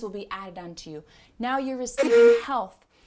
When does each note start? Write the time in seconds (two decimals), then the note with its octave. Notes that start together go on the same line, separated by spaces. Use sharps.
1.98 C#5
2.04 D#4
2.09 A#4